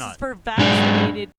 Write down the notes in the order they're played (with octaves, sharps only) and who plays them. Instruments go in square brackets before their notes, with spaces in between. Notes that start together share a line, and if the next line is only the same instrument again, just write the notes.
[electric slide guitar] G#2 G#3 D4